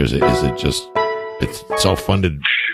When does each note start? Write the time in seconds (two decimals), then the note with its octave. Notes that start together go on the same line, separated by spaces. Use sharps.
0.21 F#4 B4 E5 B5
0.96 A4 E5 B5
1.70 A4 D#5 G#5 C#6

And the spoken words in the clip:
is it is it just it's self funded